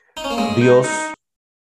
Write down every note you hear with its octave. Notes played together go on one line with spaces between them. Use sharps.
D#4
C#4
A#3
G#3 D#5
D#4
D#4